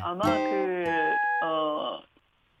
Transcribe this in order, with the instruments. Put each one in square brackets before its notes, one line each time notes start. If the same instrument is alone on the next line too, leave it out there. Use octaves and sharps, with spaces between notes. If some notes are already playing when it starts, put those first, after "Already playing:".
[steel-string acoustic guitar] D#4 G4 C5
[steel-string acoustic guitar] B4 [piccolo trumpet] G#5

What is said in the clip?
아마 그, 어,